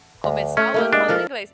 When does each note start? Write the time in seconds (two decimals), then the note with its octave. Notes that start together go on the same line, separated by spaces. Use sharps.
0.24 D2
0.57 A3 C#4
0.74 A3 A#3 G4
0.93 G#3 D4
1.09 F3 A4 A#4